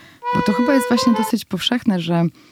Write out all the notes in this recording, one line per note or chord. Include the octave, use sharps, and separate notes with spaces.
B4
C5
A4